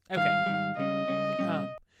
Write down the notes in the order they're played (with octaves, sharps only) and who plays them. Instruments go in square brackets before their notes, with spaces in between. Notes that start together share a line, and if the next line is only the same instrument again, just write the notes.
[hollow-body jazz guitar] G#2 D#3 G3 [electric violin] F5
[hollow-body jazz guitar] G#2 D#3 G3
[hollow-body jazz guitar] C#2 C#3 G3 C#4 [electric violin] D#5
[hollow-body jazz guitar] C#2 C#3 G3 C#4
A#2 G3 C#4